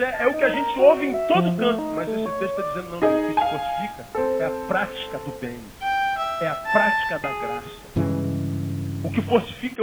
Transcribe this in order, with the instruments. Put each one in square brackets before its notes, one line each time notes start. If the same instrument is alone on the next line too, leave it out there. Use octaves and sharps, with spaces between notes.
[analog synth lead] A5
D#4
A#4
F#4
E5
F3
A3
D#4
A3
C#5
D5
[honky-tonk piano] D#4 G#4 D#5
F5 G#5
C4 A4
[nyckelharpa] G5
E5
A5
[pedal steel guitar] G#4
[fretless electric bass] G2 C#3 E3 G#3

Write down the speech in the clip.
é, é o que a gente ouve em todo canto. Mas esse texto está dizendo, não, Ney, o que te fortifica é a prática do bem. É a prática da graça. O que fortifica